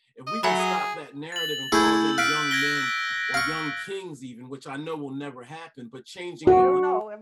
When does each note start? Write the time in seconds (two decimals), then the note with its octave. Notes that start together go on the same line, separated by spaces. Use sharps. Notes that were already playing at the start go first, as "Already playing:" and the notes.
0.27 D#5
0.43 F#3 A3 E5 G#5 B5
0.59 G#4
1.32 A6 F#7
1.72 A3 E4 G#4 E6 G6
2.18 F5 F#6 B6 D7
2.51 G#6 A#6 G7
3.34 F5 C#6
6.47 F#4